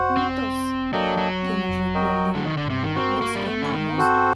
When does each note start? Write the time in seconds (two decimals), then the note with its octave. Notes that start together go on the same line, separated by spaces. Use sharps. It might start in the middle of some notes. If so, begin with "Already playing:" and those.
Already playing: F#4 C5 F#5
0.17 C4
0.93 F#3 A#3 D4 A4 D#5 G5
1.18 F#3
1.95 F#4 A#4 D#5 G5
2.35 D3
2.46 D#3
2.57 D3
2.70 C3
2.83 D#3
2.95 C4 F#4 A#4 F#5
3.22 A#3
3.36 G3
3.46 A3
3.62 D3
3.72 D#3
3.97 C4 F#4 A4 C5 F#5